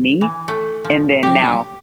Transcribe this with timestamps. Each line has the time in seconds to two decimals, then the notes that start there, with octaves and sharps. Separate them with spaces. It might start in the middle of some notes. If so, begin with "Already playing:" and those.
0.21 E3
0.48 A3
0.85 F3
1.23 G4